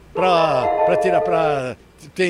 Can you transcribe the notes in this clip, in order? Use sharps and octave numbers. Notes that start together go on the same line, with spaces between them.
G#4 A#4 A5 B5 C#6
D5 D#5 B5 C6
E4 G#4 F5 F#5 A5 E6
G#4 A4 D#5 F5 A5
F5
A4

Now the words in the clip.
para tirar para